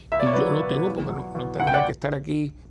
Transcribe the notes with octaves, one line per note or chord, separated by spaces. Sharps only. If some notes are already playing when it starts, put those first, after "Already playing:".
C#2 E5
D5
C#5
F#3 B4 D5
B2
E2
F#3
B2
C#2 F#5
G5
D5 F#5